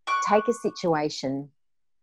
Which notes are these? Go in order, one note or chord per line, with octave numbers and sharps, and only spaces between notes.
C#6 D6 F#6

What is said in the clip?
take a situation